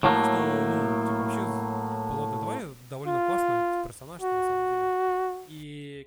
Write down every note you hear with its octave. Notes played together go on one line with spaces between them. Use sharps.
A2 F#3 A3 A#3
F4
F#4